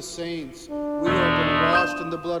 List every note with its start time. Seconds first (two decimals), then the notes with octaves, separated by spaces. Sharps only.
0.70 D4
1.07 E1 G#3 A3
1.73 D#6 G6 E7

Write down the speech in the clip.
saints, we who have been washed in the blood